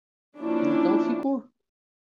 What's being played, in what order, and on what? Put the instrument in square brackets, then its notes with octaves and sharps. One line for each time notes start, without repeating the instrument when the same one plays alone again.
[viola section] F3 A#3 C#4 D4 E4